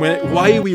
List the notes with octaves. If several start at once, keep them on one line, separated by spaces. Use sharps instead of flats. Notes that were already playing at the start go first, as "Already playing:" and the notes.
Already playing: C#4
E2 C3 F3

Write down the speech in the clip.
when, why we